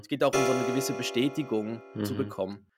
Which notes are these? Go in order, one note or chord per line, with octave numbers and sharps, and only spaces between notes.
C#4 F4 G4 B4 D5 E5